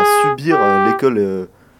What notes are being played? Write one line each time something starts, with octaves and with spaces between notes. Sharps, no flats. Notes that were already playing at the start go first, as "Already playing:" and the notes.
Already playing: G#4
G4